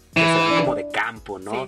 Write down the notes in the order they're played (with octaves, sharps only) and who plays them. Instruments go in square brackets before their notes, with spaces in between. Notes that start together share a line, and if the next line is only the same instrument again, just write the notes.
[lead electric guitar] E3 [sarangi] E4
[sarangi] D4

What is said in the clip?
que se vean como de campo, ¿no?